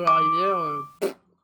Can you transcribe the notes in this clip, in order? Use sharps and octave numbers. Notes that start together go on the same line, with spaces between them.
D6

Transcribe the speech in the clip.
la rivière, euh, pff,